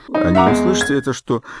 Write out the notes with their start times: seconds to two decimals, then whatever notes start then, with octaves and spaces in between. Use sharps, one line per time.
0.14 D#4
0.35 E5 F#5 A#5 D6
0.46 E2 G#3
0.81 G#6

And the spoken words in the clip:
о ней услышите, это что